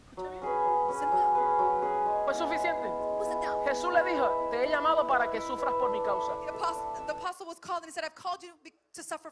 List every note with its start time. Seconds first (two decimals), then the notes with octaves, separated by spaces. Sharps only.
0.17 F#3
0.41 C#4 G#4 B4
0.65 F#3
0.89 C#4 G#4 B4
1.12 F#3
1.35 C#4 G#4 B4
1.59 F#3
1.82 C#4 G#4 B4
2.06 G#3
2.29 B3 E4
2.52 G#3
2.76 B3 E4
3.00 G#3
3.23 B3 E4
3.46 G#3
3.70 B3 E4
3.93 E4
4.16 B4 E5
4.40 E4
4.64 B4 E5
4.87 E4
5.11 B4 E5
5.34 E4
5.58 B4 E5
5.81 D4
6.05 A4 E5
6.28 D4
6.51 A4 E5
6.75 D4
6.98 A4 E5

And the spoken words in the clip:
Escucha bien. Listen well. Fue suficiente. Jesús le dijo, te he llamado para que sufras por mi causa. The apostle, the apostle was called and he said, I've called you be- to suffer